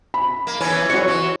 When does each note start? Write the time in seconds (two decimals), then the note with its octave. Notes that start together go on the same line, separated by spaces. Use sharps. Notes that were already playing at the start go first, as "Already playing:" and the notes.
0.14 B5
0.47 A#3
0.61 E3 B3 C#4
0.90 F#4 C#5
1.08 E3